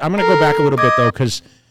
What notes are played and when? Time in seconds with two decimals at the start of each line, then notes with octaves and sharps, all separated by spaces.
0.18 A4 A#4 C7
0.78 D#5 D6 G#6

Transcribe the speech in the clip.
I'm going to go back a little bit though, because